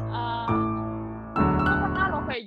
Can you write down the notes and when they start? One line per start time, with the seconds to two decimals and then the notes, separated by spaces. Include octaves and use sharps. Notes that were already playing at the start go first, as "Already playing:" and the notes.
Already playing: A1 A2
0.48 A1 A2 A3 D6
1.36 E1 D2 D3 F#3 E6
1.59 E6
1.66 F#6
1.95 F#6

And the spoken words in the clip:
eh eh, gua pernah loh kayak